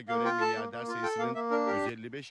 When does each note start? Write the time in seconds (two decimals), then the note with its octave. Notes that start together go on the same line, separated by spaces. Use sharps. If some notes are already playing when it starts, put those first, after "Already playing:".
0.09 A#3 F5
0.25 F4 G5
0.41 A4 A5
0.56 A#3
0.72 A#3
0.88 F4
1.03 A4 G5
1.19 A#3 F5
1.35 A#3 E5
1.50 D4 A#4
1.66 G4 A#4